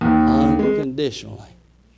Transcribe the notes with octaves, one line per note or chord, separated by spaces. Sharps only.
D#2
G#3